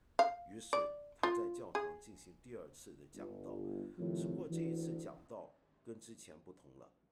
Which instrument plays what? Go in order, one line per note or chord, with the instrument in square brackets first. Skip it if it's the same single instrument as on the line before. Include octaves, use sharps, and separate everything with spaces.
[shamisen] F5
D5
F4
G#4
[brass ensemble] G1
F2 A2 C3 D#3 F3
D2 E3